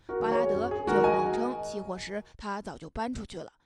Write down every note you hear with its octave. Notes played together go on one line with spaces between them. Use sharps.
F#4 A#4
D#3 F#3 A#4
G#4 C#5
F#2
G#4
D#3 G#3 F#4 A#4
D#5 G#5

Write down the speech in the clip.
巴拉德却谎称起火时他早就搬出去了。